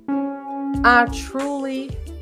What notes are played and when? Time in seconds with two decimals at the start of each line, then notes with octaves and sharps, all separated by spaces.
0.08 C#4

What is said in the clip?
I truly